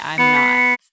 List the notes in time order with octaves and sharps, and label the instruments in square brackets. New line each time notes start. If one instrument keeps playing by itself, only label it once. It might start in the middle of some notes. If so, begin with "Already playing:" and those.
[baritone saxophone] B3 [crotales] C#7
[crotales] C7
B6
C7
C#7